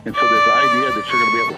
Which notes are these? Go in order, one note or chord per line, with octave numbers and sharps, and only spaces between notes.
D5
C#6